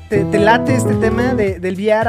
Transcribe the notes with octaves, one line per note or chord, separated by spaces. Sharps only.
E3
E4
B3
A2
G#3
F#4
B3